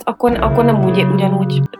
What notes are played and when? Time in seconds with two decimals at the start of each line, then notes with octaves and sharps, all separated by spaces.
0.28 B1 A#3 E4
0.46 C#3
0.83 C#3 F#3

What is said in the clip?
akkor, akkor nem úgy, ugyanúgy